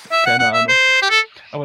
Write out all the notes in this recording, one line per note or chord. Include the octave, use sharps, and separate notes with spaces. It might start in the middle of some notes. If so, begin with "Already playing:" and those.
E5
F#5
F#5
E5
C5
G4
A4